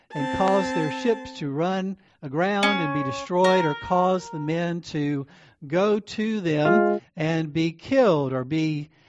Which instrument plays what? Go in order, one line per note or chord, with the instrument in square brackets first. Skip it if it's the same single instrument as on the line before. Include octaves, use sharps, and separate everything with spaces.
[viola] C4 A5
[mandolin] C#4
A#4
[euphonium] G#3 [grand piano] F4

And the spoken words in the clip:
and cause their ships to run aground and be destroyed, or cause the men to go to them and be killed or be